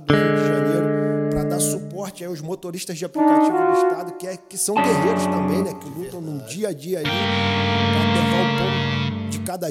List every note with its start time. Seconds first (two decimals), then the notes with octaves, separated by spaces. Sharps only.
0.10 D3 G#3
3.15 D4 D#4
3.50 F4 F#4
4.77 F#2 C#4 D4 G#4 A5
7.05 G2 C#3 A3 A#3 G5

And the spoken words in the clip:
do Rio de Janeiro para dar suporte aos motoristas de aplicativo do estado, que, é, que são guerreiros também, né? Que de lutam verdade. no dia a dia aí para levar o pão de cada